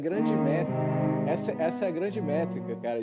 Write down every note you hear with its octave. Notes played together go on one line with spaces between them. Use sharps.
D#3 G#3 A#3 C#4 D#4
G#2 C3 D#3 G#3 C4 D#4
B3
A#2 F#3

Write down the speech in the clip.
grande meta essa, essa é a grande métrica, cara,